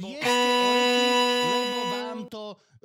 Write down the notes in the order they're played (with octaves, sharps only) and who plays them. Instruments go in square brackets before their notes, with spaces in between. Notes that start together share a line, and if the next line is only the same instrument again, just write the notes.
[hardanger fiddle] B3 B5